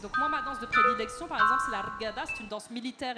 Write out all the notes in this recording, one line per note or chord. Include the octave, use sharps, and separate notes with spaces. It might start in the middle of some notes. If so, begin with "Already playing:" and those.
D#6 G6
D#6 E6 F#6 A6 D7
B4
C6 C#6 E6 F#6 G6
E7